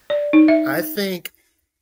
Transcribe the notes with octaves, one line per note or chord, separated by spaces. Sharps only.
D5
D#4
E5